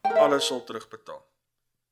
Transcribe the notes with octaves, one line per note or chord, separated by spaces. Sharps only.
G5
A#4
E5
A#4